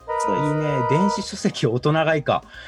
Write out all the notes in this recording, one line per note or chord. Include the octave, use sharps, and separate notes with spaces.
A#4 B4 D#5 A#5 B5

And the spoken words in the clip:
そうです。いいね。電子書籍大人買いか。